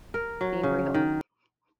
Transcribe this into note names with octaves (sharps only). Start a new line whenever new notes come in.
A#4
F#3
C#3
D#3